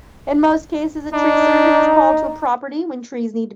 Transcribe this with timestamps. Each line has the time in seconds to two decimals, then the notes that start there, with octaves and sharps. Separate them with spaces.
1.13 D4 D#4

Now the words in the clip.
In most cases, a tree surgeon is called to a property when trees need to